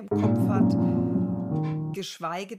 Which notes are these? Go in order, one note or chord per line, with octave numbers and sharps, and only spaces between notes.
G#2
A#2
F#2
G#2
F#2
F2
F2
F#2
D#3